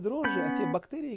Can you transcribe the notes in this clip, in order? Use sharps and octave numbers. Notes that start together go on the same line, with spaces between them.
B3 C#4 B5 G6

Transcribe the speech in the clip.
дрожжи, а те бактерии,